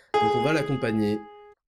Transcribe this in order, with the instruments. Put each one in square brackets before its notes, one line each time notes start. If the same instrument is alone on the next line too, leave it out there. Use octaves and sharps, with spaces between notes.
[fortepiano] G#4